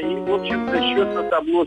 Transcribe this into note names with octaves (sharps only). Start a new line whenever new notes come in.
F#3 D4
F#3
F4 A#4
A#3
C4
B3 F4
G#3
G#4 C5 F5